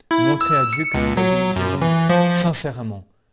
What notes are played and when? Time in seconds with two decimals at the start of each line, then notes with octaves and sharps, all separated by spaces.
0.11 E4
0.41 E6
0.73 C#7
0.94 C#2
1.17 F#3
1.56 F#2
1.81 E3
2.09 F3